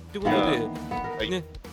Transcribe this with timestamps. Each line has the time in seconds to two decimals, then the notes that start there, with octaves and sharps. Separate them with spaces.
0.25 D#3 E3 A#3 B3
0.91 B3
1.04 A#4